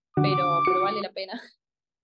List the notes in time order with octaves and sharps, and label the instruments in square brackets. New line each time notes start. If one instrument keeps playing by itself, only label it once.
[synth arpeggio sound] D3 F#4 [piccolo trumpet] D6
[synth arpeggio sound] F#4 C#7